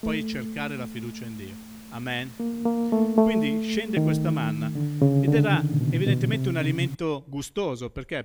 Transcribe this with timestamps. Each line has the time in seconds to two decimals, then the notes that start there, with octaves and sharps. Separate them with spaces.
0.03 A3
2.40 A#3
2.65 A#3
2.92 A3
3.18 A3
3.97 D#3
4.75 D3
5.02 C#3
5.28 D3
5.54 D#3
5.72 A#2
5.81 B2
6.07 B2
6.33 C3
6.59 C#3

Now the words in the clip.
poi cercare la fiducia in Dio. Amen. Quindi scende questa manna ed era evidentemente un alimento gustoso, perché?